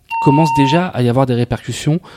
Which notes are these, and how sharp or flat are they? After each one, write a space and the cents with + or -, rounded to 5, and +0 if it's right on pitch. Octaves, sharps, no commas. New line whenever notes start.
A#5 -30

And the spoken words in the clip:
commence déjà à y avoir des répercussions